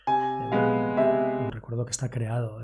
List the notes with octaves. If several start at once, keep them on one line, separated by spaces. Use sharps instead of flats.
C3 G#5
G#3 B3 F5
C3 E5